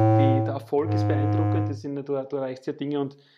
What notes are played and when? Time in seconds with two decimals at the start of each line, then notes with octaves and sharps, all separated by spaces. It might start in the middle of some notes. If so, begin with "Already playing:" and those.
Already playing: A2
0.79 G#2